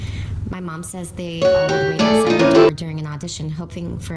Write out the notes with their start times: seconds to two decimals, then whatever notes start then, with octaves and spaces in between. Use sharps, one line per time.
1.42 F#4 C#5
1.69 G4
1.99 A3 G#4 A4 D5
2.27 D#4 F4
2.39 E3 A#3 C4 C#4
2.54 E4 F4 G4 A4 C5